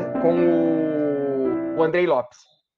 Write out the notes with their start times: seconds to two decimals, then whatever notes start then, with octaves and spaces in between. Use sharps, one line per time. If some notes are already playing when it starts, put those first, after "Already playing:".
Already playing: C3 F3 A#3 D4
0.15 C4
0.37 D4
1.45 E4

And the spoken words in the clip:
com o, o Andrei Lopes.